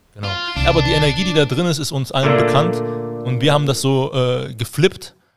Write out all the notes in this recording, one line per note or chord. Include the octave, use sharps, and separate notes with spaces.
F4
C2 D4
A#2 D3 A3 A#3 D4